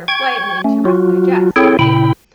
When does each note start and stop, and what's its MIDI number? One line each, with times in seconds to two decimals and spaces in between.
0.08 0.62 79
0.08 0.62 85
0.08 0.62 92
0.64 0.85 57
0.64 0.85 61
0.85 1.51 54
0.85 1.51 65
0.85 1.51 66
1.56 1.77 60
1.56 1.77 64
1.56 1.77 68
1.56 1.77 69
1.56 1.77 73
1.56 1.77 79
1.79 2.13 46
1.79 2.13 49
1.79 2.13 64
1.79 2.13 79
1.79 2.13 83